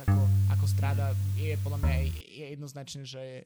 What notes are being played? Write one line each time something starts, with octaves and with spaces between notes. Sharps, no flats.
G2
D#2